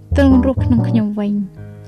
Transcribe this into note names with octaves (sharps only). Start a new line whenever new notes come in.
E2
D#2 G3 B3 D4
E2 G#2 G3 D4
A#2 F#3 C#4 D4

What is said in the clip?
ទ្រង់រស់ក្នុងខ្ញុំវិញ